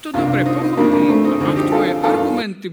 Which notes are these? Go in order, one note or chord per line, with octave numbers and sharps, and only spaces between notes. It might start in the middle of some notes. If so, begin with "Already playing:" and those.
C2 C3 D#3 D4 F4
C4 D#4
C4 D#4
F2 C3 D#3 A#3 D4
A#3 D4
A3 C4
C4 D#4
D2 D3 F3 C4 D#4
D#4 G4
F4 A4
G2 D#3 F4 A4